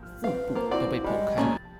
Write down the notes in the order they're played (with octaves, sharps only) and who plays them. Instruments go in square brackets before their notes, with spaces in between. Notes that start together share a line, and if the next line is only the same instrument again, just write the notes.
[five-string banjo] C4 F5 [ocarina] B4
[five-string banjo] A#3 F4 C5
[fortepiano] C4 F#4 D5 [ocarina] E4
[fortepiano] G3 [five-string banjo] G#3 B5 [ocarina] D#5
[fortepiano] C#2 G#5 A#5 [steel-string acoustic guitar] F#2 A#2 D3 [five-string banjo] A3 C#4